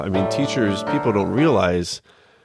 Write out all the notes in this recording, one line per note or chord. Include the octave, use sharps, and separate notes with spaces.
A2 F#3 G3 A3
D4
D4 E5
D3 A4 A#4 C5
G3 D4 F#4